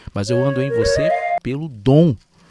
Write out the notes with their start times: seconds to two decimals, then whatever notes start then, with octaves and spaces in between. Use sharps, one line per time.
0.27 C#5
0.69 A#4
0.82 C#5
0.96 D#5
1.10 F5